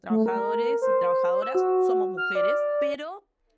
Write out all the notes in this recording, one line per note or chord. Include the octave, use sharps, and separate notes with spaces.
A3
A#4
C5
E6
F#4
F6
D5